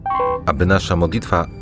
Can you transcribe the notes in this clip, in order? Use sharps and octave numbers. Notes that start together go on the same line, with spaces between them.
B4 G5 C6 C#6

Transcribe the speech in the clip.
Aby nasza modlitwa